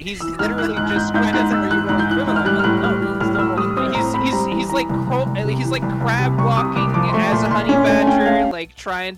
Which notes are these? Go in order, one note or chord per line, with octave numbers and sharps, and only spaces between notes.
E3 E6
G#2 F6
E3 F#6
G#2 F#6
F#6
G#2 G6
G#2 G6
G#2 F#6
G#2 E6
E3 F#6
G#2 F#6
G6
E3 F#6
G#2
F6
G3 F#6
F6
A2 F#6
G3 F6
G3
A2 F6
F6
A2 E6
G3 D#6
C4 D#6
A2 A#5
C4 B5
G3 A#5
E3 A#5
E3 A#5
C2
C2
C2
C3
E3
C2
C2
C3
C2 C#6
C3 D#6
C2 D6
F3 D6
C6
A3 C#6
A#2 C6
A#2 C6
C#4
A3
G#5
C#4 G5
A3 F5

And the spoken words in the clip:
He's literally just kind of. Are you rolling criminal? But no, you're still rolling bear. He's he's he's like cro- he's like crab walking as a honey badger, like trying